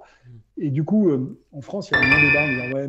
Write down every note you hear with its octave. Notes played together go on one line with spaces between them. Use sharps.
A6
D7
D#7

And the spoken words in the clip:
Mm. Et du coup, euh, en France, il y a un long débat en disant ouais,